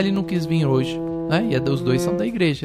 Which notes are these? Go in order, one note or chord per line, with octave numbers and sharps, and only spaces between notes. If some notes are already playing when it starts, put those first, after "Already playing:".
Already playing: E3
F3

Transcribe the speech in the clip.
ele não quis vir hoje. Né? E é, os dois são da igreja.